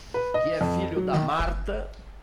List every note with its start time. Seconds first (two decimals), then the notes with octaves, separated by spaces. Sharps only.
0.14 B4
0.34 D#5
0.61 F2
0.96 F#3
1.13 D#3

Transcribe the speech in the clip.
que é filho da Marta,